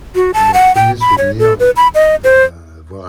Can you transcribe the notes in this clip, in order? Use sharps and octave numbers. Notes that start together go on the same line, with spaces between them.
F#4
A5
F#5
G5
B5
C#5
A4
B4
B5
D#5
C5